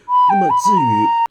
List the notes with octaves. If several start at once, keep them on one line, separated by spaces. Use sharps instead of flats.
B5
G5
B5
B5
A#5